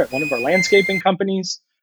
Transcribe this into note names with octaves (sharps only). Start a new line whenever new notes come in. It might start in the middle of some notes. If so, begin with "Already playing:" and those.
D#7
C7